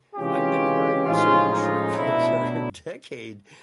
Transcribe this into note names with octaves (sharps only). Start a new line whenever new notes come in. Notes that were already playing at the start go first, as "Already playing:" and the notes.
C3 E3 G#3 C#4 F4 G4
A2 F3 G#3 C#4 D#4 F4
C#4 D#4
B2 F#3 A3 D4 E4
D4 E4